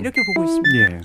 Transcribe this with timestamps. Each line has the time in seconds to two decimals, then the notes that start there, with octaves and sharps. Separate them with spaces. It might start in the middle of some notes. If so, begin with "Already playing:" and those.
0.16 C7
0.36 E4
0.64 A6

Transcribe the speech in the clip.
이렇게 보고 있습니다. 예.